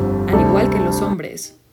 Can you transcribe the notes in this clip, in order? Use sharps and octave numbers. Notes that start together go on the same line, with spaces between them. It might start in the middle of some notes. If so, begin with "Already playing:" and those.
Already playing: G1 F2 D3 G3 C4
D2 C3 G3 D4 A4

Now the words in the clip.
al igual que los hombres,